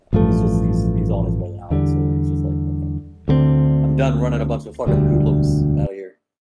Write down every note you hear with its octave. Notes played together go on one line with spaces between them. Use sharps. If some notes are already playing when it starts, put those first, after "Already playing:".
A1 G2 F3 A3
E2 D3 G3
D2 D3 G3 C4
E1 D2 D3 G3